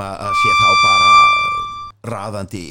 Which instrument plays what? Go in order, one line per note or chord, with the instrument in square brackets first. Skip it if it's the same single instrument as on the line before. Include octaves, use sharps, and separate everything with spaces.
[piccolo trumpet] D6